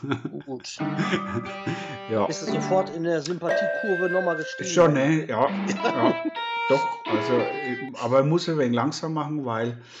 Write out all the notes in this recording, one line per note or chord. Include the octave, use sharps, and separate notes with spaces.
D3 D#3 G3 D#4
D6 D#6 B6
G4 D5
D3 G3 A3
C5 D5 E5
A2 G3
E5 B5
A#4
E4 G#4
G4